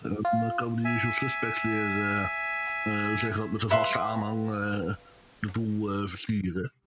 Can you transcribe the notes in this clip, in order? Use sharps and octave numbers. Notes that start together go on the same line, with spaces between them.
F4
E5 G#5
B4 E5 F5 C6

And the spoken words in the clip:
En dan komen de usual suspects weer, uh, uh, hoe zeg je dat, met een vaste aanhang de boel versturen.